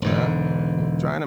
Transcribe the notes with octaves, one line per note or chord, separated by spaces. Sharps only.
E1 G#2 D3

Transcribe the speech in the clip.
да? Trying to